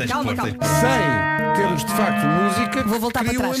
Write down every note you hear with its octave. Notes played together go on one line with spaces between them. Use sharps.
B3
D3 D#4 E5
A3 A#4
F3 G#3